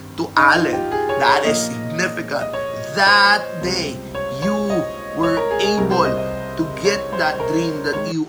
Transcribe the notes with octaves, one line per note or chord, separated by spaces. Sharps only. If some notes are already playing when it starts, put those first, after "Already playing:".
Already playing: G2 D#3 G3 C4
D#4
F4
G4
G#4
C#5
C#5
A#2 F3 A#3 D#5
D#5
C#5
C5
C#2 C3 G3 C4
C#5
C#5
D#5
C#5
A#4
G#4
G#4
C2 C3 G3 A#4
C5
D#5
D#5
C#5
C5
A#4
D#3 G#3 C#5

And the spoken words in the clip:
to Allen. That is significant. That day, you were able to get that dream that you